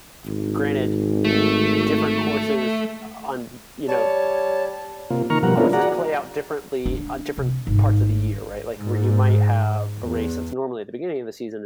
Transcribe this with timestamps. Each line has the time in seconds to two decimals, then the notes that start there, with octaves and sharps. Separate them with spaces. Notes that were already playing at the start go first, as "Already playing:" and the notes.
0.25 G#1
1.25 A3
3.88 G3 C#5 A5
5.10 C3 A#3 F4
5.30 D#3 A#3 A#5 C#6 F6
5.43 B2 F3 G3 A#4 F#5
5.57 B3 C#4 D4 E4 F4 A#4
5.73 F#4 G#4 D5 F#5 A#5
6.86 D4
7.38 C3
7.67 G#1
8.77 G#2
9.97 E2